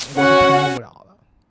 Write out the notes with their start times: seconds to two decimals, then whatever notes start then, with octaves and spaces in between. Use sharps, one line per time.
0.17 C#4 F#4 F#5